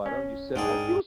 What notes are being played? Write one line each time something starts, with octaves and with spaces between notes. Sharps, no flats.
C#4
G#2 D#3 D4 G#4